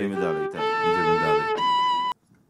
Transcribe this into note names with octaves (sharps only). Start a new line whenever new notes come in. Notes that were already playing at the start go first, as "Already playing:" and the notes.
G4
A4
B5